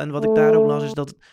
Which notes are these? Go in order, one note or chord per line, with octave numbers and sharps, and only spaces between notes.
A3